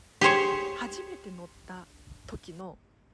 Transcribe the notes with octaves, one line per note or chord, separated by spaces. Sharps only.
G4 G#4 C5 C#5